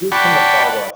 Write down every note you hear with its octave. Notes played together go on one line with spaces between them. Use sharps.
D5 F#5 G5 A5 B5 C#6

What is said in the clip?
you come to Fargo, I